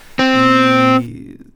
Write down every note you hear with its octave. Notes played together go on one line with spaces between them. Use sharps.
C4